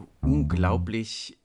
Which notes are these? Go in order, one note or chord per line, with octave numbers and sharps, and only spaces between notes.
D2
F2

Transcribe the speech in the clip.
unglaublich